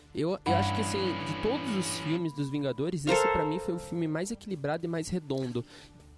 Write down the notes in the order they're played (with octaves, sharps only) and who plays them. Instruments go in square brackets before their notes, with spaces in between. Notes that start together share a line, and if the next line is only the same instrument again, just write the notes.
[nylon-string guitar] G2 [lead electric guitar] E3 C#4 [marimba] F#5 [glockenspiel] B5
[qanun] A4 A#4 C5 F5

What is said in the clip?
Eu, eu acho que, assim, de todos os filmes dos Vingadores, esse pra mim foi o filme mais equilibrado e mais redondo